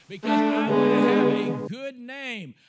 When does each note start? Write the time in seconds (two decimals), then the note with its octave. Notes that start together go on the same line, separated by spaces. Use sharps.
0.24 A3 D4
0.69 D3 G#3 B3